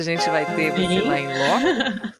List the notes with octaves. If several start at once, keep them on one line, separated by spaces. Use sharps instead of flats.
G#4 C5 D5 F5
F3 G#3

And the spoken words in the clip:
gente vai ter você Sim. lá em loco.